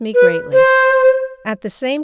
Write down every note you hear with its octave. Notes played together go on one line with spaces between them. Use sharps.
B4
C5